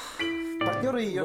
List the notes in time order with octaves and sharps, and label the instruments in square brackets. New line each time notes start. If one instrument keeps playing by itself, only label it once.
[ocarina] E4 [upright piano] B6 D7 F#7
[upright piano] A2 [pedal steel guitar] D5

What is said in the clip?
Партнеры ее...